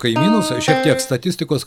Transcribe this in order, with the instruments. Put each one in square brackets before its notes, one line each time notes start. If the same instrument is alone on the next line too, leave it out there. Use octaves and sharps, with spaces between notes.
[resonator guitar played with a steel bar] D#4
C4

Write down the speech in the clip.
kaimynus, šiek tiek statistikos,